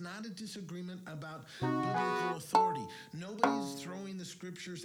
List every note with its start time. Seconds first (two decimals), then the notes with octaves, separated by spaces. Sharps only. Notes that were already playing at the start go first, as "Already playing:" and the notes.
1.62 C3 D#4 F#4
1.94 B3 G#4 B4
2.55 A4
3.43 C#3